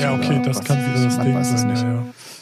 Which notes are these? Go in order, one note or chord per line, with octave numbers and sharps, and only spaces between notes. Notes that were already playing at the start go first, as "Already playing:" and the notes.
Already playing: B3
B3